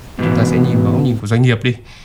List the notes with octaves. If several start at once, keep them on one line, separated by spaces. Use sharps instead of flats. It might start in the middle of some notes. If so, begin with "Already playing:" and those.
G#2 B2 E3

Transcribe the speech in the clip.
Chúng ta sẽ nhìn vào góc nhìn của doanh nghiệp đi